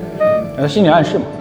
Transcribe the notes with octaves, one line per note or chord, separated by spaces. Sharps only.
D#5